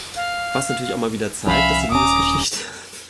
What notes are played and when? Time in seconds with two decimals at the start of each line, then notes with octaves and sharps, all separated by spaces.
0.16 F5
1.47 C2 F3 C#4 E5 F5 B5
1.90 D#1 C#4 A#5 D6 D#6